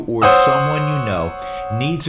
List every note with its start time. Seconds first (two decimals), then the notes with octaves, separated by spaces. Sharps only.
0.22 C5 C#5 F#5 D#6 E6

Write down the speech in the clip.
or someone you know needs